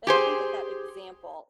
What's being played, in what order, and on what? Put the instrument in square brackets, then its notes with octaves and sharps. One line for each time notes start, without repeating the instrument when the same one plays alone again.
[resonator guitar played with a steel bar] G4 G#4 C5